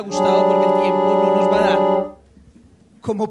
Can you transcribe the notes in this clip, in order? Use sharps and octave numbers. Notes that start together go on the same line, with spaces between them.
F#3 G3 D4 G#4